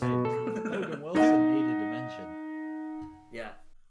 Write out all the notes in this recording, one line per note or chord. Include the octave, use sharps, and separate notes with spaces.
B2
A4
D#4 D#5 F#5